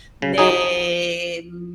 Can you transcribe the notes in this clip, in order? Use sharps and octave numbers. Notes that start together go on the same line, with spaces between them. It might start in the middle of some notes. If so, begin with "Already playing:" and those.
C#3
F#3 D#4 G#4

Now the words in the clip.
de,